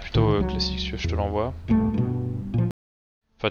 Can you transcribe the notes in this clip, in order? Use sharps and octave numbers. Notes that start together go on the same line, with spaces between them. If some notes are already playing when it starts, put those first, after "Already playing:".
B1 A2 D3 D#3
C#2 F#3
E2
D#1 B1 G2 A3
G2 B2
A#2 F3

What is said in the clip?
plutôt classique, si je te l'envoie. Enfin,